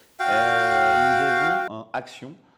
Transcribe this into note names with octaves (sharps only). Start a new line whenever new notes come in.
F#4 F5 G5